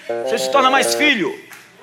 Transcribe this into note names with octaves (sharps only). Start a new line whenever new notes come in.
A#2
C3
C3
A#2
G#2
G#2
A#2